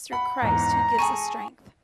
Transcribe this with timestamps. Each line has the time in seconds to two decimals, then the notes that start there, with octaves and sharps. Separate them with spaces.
0.12 F#5 B5
0.42 E2 G#2 A#5
0.98 G#4 A4 C#6 D#7